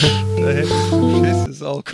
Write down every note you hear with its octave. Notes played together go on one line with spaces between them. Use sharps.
G2 A4
F3
G2 A4
E4
B3
F4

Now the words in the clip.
Da hättest du Schiss, ist auch gut.